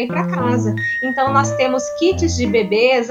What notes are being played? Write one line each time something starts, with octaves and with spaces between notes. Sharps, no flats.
F3
A2
A#6
A2
D5
F2
D#4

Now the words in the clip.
ir para casa. Então nós temos kits de bebês